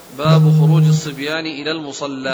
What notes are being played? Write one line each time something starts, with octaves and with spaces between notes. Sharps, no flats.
D#3